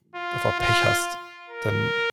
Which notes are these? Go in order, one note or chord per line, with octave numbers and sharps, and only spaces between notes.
F4
F4
A#4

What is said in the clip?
einfach Pech hast, dann